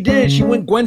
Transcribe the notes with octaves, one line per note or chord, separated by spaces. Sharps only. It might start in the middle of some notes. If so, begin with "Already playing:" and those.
G#3 C#4
C#3
G#3 C#4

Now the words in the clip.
did she went Gwen